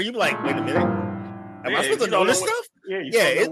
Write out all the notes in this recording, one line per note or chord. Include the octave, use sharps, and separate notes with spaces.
A#2 G#3 A3
F2 A2 D3
G2 A#2 F3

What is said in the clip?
You be like, "Wait a minute, am Yeah, I supposed to know this know stuff?" Yeah, you Yeah, don't know it-